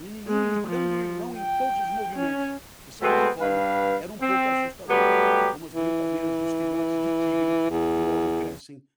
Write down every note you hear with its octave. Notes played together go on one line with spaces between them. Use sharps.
G#3
F3
G5
C#4
B2 G#3 A3 B3 C4
G2 B4 F5
C4
F#3 G3 A3 B3 G4
E3
E2